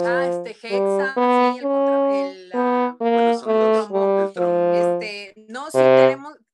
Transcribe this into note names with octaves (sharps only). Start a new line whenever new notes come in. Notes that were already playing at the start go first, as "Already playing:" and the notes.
Already playing: F3
G3
B3
C#4
B3
A#3
A3
G3
F3
C3